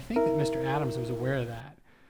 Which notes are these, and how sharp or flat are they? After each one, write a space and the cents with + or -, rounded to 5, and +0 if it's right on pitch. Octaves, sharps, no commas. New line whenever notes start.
E4 -45 A#4 +0 E5 +20